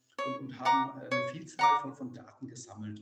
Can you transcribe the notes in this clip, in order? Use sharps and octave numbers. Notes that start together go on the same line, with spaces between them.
C#5
F#5 A#5 D6
C#5
F#5 A#5 D6